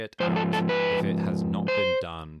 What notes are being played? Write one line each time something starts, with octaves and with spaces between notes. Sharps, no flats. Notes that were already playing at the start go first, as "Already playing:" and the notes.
G#2 F3 C5
A4
A4
B4
C5